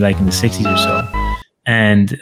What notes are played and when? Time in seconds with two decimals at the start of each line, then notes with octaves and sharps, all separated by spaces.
0.13 E2
0.28 F#2
0.65 G#3 E5 E6
1.14 G#1 B5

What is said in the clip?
like in the 60s or so. And